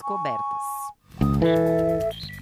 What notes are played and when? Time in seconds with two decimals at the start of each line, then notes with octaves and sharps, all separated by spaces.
0.03 G#5 C#6
1.21 C#2 D#6
1.42 E3 A4 E5